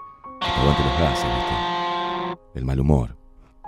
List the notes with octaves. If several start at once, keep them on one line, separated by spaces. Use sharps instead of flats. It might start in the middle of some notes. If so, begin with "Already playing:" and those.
F3 F#3